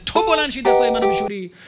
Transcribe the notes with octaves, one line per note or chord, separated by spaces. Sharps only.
A4
G4 B4 D#5 F#5 A#5
G4